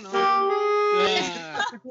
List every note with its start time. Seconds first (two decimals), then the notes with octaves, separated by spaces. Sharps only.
0.13 A#3 G4
0.50 G#4